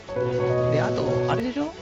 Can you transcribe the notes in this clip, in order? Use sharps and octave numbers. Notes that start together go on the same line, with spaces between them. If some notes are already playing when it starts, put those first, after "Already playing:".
C#5
B2 B4
B4
B2 C#5
D#5
B2
B2
B2 C#5
C#5